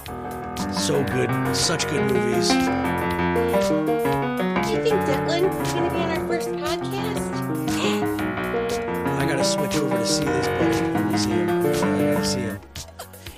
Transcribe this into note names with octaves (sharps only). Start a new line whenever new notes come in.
E1
E1
E1
G2
G2
G#1
G#1
C3
F#1
F#1
F#1
G#3
G#3
F3
C4
F1
F2
F2
F2
A#3
G3
D#3
A#3
C#3
B3
F#3
C#2
D3
F#2
D3
D3
E2
C#3
F1
F#3
F3
A#3
F3
F3
C3
F2
F#3
C3
D#3
G#2
G#3
G#2
B1
B1
A#3
A#3
F2
C#3
E3
G3
G3
D#3
G3
D#3
F#1
F#1
E3
E3
G#2
G#2
F3
F3
D3
G2
D3
G2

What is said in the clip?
So good, such good movies. Do you think Declan is going to be on our first podcast? I gotta switch over to see this buddy. Let me see him. I gotta I gotta see him.